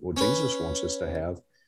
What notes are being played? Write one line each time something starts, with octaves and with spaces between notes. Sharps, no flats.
C#4 B4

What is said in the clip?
Well, Jesus wants us to have